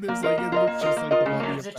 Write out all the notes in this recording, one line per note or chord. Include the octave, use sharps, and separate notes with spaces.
A#3
F4 A#4 D#5
A#3
F4 A#4 D#5
A#3
F4 A#4 D#5
A#3
F4 A#4 D#5
C#3
F#3 A#3